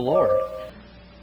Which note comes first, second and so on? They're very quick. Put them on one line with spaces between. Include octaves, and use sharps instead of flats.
D#5 C#5 D6 C5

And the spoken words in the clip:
Lord.